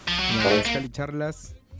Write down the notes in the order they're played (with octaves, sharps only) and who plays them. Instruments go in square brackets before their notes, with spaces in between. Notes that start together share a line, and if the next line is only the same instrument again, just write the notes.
[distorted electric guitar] F3
F#3
G3
[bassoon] G2 [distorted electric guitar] G#3
[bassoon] G#2 [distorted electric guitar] A3
[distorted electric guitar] A#3